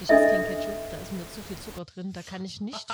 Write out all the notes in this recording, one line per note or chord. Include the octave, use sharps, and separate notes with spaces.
D4 A4 D#5 E5